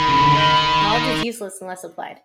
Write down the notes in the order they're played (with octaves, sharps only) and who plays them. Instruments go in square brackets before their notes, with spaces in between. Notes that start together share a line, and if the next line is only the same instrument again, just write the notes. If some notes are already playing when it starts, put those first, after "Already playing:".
Already playing: [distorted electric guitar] D#3 [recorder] B5
[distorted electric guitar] C#3
D3
D#3